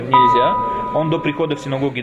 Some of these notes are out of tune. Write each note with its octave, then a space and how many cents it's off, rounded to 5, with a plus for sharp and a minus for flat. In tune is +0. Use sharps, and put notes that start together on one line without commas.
B5 +0 D#6 +0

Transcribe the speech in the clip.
нельзя, он до прихода в синагоге